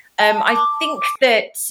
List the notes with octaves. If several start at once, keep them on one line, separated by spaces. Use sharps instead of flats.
A5
D6